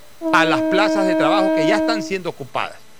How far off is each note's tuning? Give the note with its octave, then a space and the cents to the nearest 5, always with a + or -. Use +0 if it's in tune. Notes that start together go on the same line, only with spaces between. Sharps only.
D#4 +35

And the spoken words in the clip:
a las plazas de trabajo que ya están siendo ocupadas,